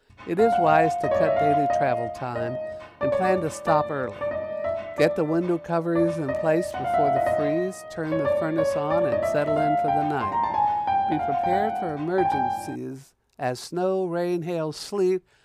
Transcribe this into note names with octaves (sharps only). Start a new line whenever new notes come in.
F5
F#5
F5
D#5
C#5
D5
E5
F5
D#5
D#5
D5
C#5
D5
D5
D5
D#5
E5
D5
D5
D#5
F#5
F5
E5
E5
D#5
D#5
C#5
D5
C#5
D5
D5
D#5
E5
E5
F5
G5
C6
A#5
A5
G#5
G5
F#5
F5
G5
F#5
G5
G#5
G5